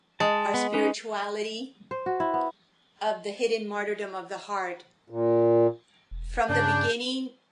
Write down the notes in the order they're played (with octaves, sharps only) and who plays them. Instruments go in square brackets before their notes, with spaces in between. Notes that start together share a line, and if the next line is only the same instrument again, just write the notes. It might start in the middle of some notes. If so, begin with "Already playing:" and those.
[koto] G#3 [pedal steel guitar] A5
[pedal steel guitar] B3
C#4 D#4 B4
[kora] C5
F#4
E4
B3
[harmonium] A#2
[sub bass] E1
[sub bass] G2 [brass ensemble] C#3 D4 [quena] G6